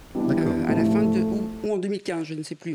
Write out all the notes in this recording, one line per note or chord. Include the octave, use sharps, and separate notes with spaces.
E3 G3 B3 D4
A2 F3 A3 E4